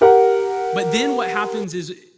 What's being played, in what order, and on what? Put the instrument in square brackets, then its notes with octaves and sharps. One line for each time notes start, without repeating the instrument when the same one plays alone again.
[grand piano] G4 A#4 F#5